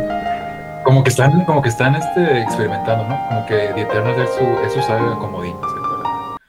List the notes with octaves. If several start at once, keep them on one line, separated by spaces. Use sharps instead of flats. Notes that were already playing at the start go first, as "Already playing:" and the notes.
Already playing: D#2 D#3 G#3 D#5
F5
F5
F5
G#5
G#5
F5
G5
G5
G2 F3 A#3 D4 A#5
G5
F5
G5
F5
D#5
A#4
C5
A#4
C5
G4
A#4
G#5
G2 D3 G#3 C6
D6
D6
A#5